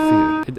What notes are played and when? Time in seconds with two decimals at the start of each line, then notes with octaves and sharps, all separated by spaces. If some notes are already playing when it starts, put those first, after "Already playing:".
Already playing: D#4